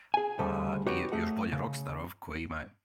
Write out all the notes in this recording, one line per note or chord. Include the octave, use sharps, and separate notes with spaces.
G#4 G#5
D2 C#3 G3 A4 C5
D#4 F#4 G4 B4 C#5
A3 G#4 F#5
C#3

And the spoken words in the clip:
A, I još bolje Rockstarov koji ima,